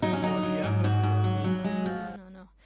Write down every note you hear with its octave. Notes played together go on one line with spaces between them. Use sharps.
F#3 D#4
C#4
F#3 D#4
F#3
G#2
G#2 F#4
G#2
F#3
F#3
G#3
F3